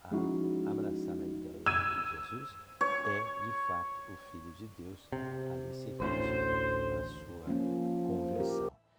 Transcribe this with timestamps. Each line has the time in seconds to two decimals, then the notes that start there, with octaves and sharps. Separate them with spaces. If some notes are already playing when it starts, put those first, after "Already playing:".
0.11 F3 G#3 C#4 D#4 E4 F#4
1.66 E6 G#6 D#7
2.81 C#5
5.12 C3
6.00 A1 D2 A2 C5
7.47 F3 A#3 C#4
8.36 G4 A#4